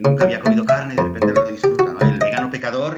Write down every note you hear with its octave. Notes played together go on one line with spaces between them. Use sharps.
C#3
F#3
A3
E5
F2
G#2
C#5
G4
F#4
C#2
D#5
F#5